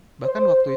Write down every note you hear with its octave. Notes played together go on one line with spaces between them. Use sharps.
C5